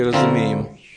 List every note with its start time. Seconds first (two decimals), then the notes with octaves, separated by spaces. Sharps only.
0.13 D3 A#3 C4 E4 F4 A#4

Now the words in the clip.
разумеем,